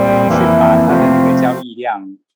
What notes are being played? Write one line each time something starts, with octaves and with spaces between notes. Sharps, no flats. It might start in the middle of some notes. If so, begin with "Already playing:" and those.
Already playing: A#2 G3 C4
F2 E3 A#3 E4
C3 F3 A3 C4